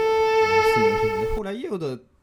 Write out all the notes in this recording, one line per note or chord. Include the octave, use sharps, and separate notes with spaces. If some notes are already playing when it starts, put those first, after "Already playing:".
Already playing: A4